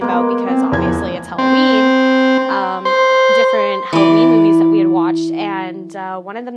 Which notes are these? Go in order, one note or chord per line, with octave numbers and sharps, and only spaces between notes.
G#3 A#3 B3
C4
E2 F3 G#6
C4
C5
E3 D5